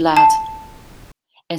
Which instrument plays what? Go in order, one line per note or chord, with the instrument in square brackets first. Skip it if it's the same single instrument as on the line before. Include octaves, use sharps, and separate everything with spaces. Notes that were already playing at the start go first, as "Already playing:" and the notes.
[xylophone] A5